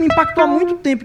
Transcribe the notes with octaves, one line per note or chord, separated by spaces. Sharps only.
E5
F4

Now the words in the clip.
me impactou há muito tempo.